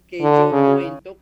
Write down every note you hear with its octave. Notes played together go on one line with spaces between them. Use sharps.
D3
C#3